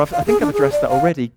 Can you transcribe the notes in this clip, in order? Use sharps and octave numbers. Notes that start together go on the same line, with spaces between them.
F5
G#4
D4
G#4
D5
F5